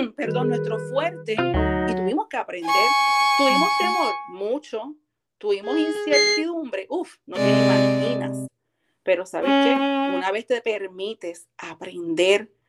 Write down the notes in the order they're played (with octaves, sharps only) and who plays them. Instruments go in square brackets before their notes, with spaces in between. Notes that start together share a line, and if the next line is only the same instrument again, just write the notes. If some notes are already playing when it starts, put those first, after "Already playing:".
[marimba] D#3 G3 F#4 [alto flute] B4
[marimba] G#4 A#4
[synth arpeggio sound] C3 C4 [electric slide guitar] F4 F5
[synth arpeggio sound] D2 A3 [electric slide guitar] F#3 [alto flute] D#4
[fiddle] G#5 C#6
[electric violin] G#4
G#4 C7
[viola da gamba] C3 G#3 D5
[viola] C#4
C#4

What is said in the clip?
perdón, nuestro fuerte y tuvimos que aprender. Tuvimos temor, mucho, tuvimos incertidumbre, uff, no te imaginas. Pero sabes qué, una vez te permites aprender,